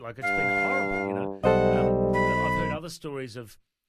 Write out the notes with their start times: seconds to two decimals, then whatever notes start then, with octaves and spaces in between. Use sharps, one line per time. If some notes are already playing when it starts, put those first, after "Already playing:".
0.22 G2 F5
1.44 B1 G3 A4 C5 D#5 F#5
2.14 B5